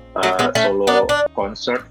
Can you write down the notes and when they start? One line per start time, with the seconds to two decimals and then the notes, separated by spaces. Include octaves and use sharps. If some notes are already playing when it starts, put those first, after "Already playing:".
0.23 F#3 A3
0.39 G#3 B3
0.55 A3 C#4
0.87 B3 D4
1.09 D4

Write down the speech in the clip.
uh, solo concert